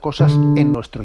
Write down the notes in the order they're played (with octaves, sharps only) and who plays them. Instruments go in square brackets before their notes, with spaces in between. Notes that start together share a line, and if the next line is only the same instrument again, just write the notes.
[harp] D3